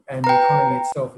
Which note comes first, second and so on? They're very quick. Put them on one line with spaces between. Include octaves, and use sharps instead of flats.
A#5 B4 G5